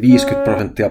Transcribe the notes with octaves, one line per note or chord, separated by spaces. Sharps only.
C#4